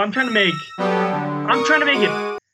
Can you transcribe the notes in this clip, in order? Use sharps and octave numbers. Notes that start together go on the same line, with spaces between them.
E6 A#6
F#3 G3 B3 G4 A4
D3
A#4 C#6 D#6
G#3 F#4 D6 D#7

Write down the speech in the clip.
i'm trying to make i'm trying to make it